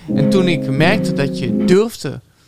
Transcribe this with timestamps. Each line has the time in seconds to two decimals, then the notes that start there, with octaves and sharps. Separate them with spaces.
0.08 C#3 G#3 C4 D#4
0.78 D#3 F#3 C4
1.48 G#3 C4 F4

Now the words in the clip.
En toen ik merkte dat je durfde